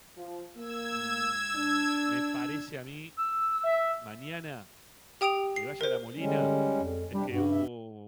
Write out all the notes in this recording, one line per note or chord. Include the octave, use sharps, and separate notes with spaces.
F3
A#3 E6 G#6
D4
E6
E5
G4 G5 D#6 D7 F7
C7
A#4 C5
D3 G3 G#3 C#4
F2
C3 G3 D4 G4
G2 F#4
B2 E5